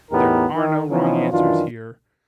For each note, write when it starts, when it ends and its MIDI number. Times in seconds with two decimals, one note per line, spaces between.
0.12 0.46 40
0.12 0.46 45
0.12 0.46 59
0.12 0.46 63
0.12 0.46 67
0.12 0.46 70
0.54 0.83 51
0.90 1.30 52
0.90 1.30 53
0.90 1.30 59
0.90 1.30 61
0.90 1.30 63
1.32 1.65 42
1.32 1.65 51
1.32 1.65 52
1.32 1.65 62
1.32 1.65 65